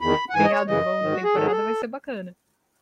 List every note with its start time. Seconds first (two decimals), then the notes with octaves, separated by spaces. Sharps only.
0.01 E2 D#3 B5
0.30 F#5
0.34 G#2 E3 G#5
0.44 D#5
0.51 C#5
0.68 F#2 C#3 E3 D#5
1.02 G#2 D#3
1.12 F#4
1.24 G#4
1.35 G#2 D#3 A4
1.46 G#4
1.52 A4